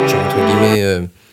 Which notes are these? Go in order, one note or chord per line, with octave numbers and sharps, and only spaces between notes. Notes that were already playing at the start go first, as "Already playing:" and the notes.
Already playing: C#3 E3 G3 G4
E3 A3 E4